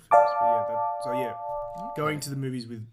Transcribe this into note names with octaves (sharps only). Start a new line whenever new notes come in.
D5 F5 A5 D6